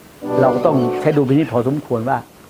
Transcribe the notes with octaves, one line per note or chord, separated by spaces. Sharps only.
B2 G3 B3 D4
B2 A3 D4 F#4 C5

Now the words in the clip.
เราก็ต้องใช้ดูพินิจพอสมควรว่า